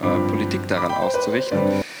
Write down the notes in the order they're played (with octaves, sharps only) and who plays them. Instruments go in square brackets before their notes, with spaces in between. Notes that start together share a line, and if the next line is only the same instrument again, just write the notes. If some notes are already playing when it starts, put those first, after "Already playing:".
[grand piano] G2 D3 F3 C4 B5 D6
B5 D6
G5 B5
C5
B4
C5
G2 D3 G3 C4 B4 D5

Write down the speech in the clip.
äh, Politik daran auszurichten.